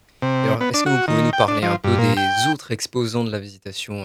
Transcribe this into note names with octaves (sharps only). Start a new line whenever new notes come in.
C3
B3
D4
F#4
D#3
G5
D4
F3
G2
A#2
G5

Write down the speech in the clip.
Alors, est-ce que vous pouvez nous parler un peu des autres exposants de la visitation